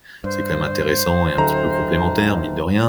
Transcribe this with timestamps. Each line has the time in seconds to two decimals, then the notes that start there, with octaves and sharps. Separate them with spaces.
0.24 G2 C5
1.38 D1 D3 A4 A#5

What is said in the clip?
c'est quand même intéressant et un petit peu complémentaire, mine de rien.